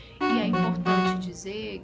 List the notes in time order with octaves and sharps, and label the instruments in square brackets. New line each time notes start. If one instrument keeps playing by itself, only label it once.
[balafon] D4 [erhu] F#4
[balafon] A#3
F#3
[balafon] F3 [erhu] F#4
[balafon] F#3 [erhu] F#4